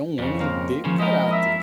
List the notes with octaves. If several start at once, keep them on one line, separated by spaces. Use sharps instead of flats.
F2 C#3
A#3 C4 A#4
C#3 F3 C#4
G#3 E4 A#4 D#5
E5 E6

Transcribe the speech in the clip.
um homem de caráter,